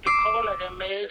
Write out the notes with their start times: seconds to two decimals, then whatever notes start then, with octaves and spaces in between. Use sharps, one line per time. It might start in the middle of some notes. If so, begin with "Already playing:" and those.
0.06 D6 E6 C7